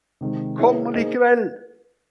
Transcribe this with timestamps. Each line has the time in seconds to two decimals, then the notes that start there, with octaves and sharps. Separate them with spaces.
0.21 C3 D#3 G#3
0.58 B3 E4 G#4 C#5
0.94 A#3 D#4 G#4 C5 D#5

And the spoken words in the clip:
Kom likevel.